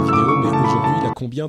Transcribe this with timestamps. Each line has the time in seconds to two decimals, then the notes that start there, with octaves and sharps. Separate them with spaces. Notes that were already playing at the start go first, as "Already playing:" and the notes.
Already playing: F#2 C#3 E3 A3 C#6
0.08 E6
0.13 D6
0.28 C#6
0.44 F#2 C#3 E3 A3
0.53 A5
0.64 B5
0.84 A5